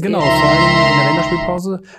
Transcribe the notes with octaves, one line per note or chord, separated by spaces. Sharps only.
C#2 D#3 E5 A#5 C6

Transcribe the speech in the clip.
genau, eben. vor allen Dingen in der Länderspielpause.